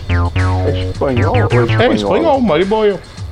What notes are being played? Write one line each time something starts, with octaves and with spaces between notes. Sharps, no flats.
F2
F#2
G2
G#2
A#2
A2